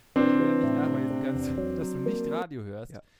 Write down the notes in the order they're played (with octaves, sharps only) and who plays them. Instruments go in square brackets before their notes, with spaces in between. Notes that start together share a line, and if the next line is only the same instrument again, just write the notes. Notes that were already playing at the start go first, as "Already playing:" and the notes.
[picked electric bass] E3 [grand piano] C4 D4
[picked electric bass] E3
A2
C3
C3
E2
F#3
F#3
A#3